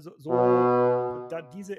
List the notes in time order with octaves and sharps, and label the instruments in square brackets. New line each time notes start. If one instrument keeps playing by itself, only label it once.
[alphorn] B2